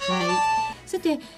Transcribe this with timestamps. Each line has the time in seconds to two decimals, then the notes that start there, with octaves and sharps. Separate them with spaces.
0.01 C#5
0.10 G4
0.19 D5
0.28 A5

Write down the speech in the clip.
はい。さて、